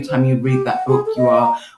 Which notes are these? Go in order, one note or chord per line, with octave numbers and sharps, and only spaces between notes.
C5
G4
F#5
G#4
A4
D#5
A#5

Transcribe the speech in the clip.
time you read that book, you are